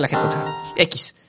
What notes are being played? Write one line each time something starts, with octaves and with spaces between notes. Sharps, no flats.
D3 D#3 G3 C4 D4
A#5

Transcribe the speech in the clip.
la jeta, o sea, X.